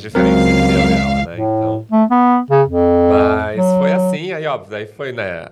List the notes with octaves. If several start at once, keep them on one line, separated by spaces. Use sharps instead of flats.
C#2 F#3 C4 A#4 F5
A2
A3
B3
C#3
F2
F#3